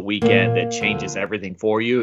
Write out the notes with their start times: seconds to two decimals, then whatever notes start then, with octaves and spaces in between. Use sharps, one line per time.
0.22 A#2 F3 A#3
0.80 D2 D3 F3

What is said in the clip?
weekend that changes everything for you.